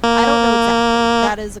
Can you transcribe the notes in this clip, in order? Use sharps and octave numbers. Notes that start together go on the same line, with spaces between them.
A#3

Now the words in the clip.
I don't know exactly. That is a